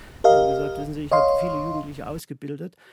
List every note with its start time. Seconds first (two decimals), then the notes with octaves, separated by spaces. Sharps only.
0.24 G4 A#4 D#5 F5
1.12 C#5 D#5 F5 C6